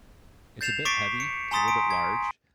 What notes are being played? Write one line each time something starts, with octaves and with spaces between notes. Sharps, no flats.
G6 A6 C7 E7 F7
C#6 D6 A6 B6 C7 D7
C#7
G#5 A#5 C6 D#6 A6 B6
D7
G#6